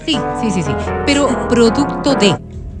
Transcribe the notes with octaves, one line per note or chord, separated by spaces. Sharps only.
D3 B3
G#3 G#4 F5
F#3 F#4 A4 A#4 D5
C3 E3 G#3 A#3
F3 G#3 B3 C#4
D3 F3 G3 A#3 B3 E4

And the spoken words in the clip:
Sí, sí, sí, sí. Pero producto de.